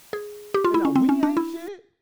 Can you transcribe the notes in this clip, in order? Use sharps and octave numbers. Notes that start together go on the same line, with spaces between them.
G#4
G4
F4
E4
C#4
C4
C#4
D4
E4